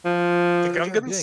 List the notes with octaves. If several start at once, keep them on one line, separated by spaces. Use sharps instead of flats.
F3